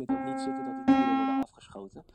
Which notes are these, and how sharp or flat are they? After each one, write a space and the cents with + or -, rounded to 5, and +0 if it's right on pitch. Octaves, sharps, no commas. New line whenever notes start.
C4 +30
C4 +40